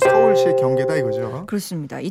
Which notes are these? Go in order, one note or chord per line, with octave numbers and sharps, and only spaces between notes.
G4 C5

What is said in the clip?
서울시의 경계다 이거죠. 그렇습니다. 이